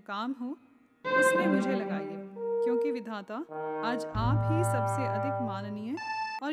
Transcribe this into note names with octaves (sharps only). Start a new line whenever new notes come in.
C5
G3
A#4
D#3
A2 G3 B3
A5